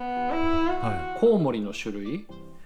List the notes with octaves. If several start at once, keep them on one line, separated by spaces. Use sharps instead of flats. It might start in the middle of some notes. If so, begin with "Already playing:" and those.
Already playing: B3
E4
F#4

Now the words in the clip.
うんはい。コウモリの種類。